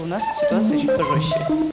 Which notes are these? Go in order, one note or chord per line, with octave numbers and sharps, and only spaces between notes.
A5
D5
A3
D4
C5
C6
D#3
E5
D#4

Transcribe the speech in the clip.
у нас ситуация чуть пожестче.